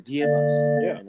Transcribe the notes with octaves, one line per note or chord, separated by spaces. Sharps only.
D3 A#3 D5